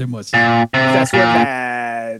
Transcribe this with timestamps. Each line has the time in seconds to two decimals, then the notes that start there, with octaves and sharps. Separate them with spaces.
0.34 A#2
0.74 C3
1.14 A#2